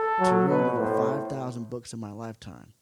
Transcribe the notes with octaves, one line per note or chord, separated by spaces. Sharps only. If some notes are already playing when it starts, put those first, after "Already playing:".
Already playing: A4
F#3
B2 B4
A2 C5